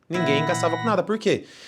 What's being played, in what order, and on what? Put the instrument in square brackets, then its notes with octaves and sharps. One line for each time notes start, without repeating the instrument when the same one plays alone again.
[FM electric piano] A#2 E3 [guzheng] E4 [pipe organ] F#5 B5 A#6